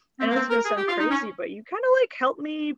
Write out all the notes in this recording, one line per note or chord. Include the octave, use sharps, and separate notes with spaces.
C4
A#3
C4
A#4
G#4
G4
F4
D#4
C#4